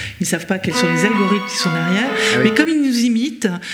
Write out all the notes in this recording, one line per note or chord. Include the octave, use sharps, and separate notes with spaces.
B3
C#6
B3 F5
G#3 A4